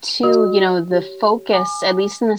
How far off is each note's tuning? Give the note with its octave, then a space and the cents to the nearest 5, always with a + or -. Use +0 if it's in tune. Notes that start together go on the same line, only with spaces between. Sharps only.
F#4 +0 D#5 -30 D#6 +45
G4 -35 C#5 +0
G#5 +0 D6 +40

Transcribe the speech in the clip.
too you know the focus at least in the